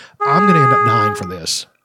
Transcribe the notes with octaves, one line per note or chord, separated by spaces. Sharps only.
G#4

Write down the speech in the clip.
i'm going to end up dying for this